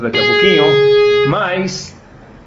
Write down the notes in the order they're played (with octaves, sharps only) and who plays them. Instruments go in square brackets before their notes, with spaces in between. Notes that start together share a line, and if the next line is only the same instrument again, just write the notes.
[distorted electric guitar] G#4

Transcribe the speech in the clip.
daqui a pouquinho, mas